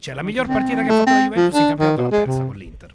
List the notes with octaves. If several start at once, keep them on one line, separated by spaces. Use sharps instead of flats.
C4
A3
C4
F3
D4
D#3
B2
G#3
C3